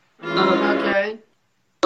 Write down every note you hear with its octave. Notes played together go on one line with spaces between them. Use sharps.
E3 G#3 C#4 F4